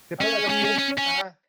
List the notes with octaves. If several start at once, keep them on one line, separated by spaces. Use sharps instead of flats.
C#4
C#4
C#4
C#4
C#4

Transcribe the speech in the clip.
Te pega Ahora, a ti, que- Ajá.